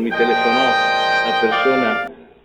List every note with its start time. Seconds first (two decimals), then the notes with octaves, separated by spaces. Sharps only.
0.11 A#2 F3 G#3 D#5 G5
1.51 D5 F5